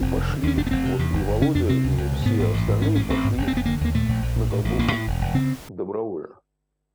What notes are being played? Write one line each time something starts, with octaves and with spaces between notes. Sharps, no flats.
F1 C4
F1
D3
D#2 C#4
F1 D4
B3
F1 C4
C3
E2
G1
G1
C#3 C#4
F2 D4
C3 C4
C#2
C#2
C3
G#2 B3
A1
A1
G#2
G#2 C#4
A1 C#4
A1 C4
G#2
F1
F1 C4
B3
D3 A#3
D#2 A#3
A#2 A3
A#1
A#1
A#2
A2
A1
A1 A#3
A2
E1
E1
C#3 C4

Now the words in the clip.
пошли, вот и Володя, и все остальные пошли на Голгофу добровольно.